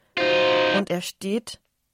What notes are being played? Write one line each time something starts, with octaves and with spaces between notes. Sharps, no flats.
D#4 F4 F#4 C5